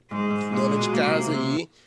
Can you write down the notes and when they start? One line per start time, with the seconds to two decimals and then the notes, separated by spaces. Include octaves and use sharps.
0.11 G#2 G#3
0.30 G#2
0.52 A#2 G#3
0.79 B2
0.93 A#3
1.06 C3
1.34 C3